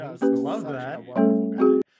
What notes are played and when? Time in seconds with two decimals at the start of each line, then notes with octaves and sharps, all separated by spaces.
0.21 A#3 C#4 G4 B4
1.16 G3 A3 C#4 A4
1.58 C4 F#4 G#4